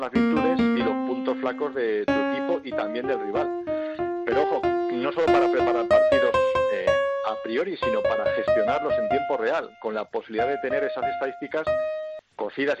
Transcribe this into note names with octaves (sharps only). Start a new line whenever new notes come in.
A#3
C4
A#3
C4
C#4
D#4
G4
F4
D#4
F4
G4
F4
F4
F4
D#5
C#5
C5
C5
C#5
C5
C#5
C#5
D#5
F5
D#5
F5
F5
D#5
F5
D#5